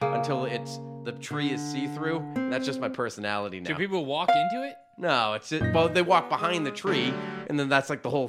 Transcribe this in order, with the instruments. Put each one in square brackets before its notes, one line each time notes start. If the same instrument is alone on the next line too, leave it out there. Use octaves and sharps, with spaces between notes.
[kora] C#3 A#3
[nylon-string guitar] D3
C4
[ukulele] F5
[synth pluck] F#2 A#2 [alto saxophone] D#4 [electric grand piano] G6 A#6
[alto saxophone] B3 [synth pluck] G4
[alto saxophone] G#3 [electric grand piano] D#6
[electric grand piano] D3 F#3 A3 [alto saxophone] G3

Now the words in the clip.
until it's the tree is see through. And that's just my personality now. Do people walk into it? No, it's it, well, they walk behind the tree, and then that's like the whole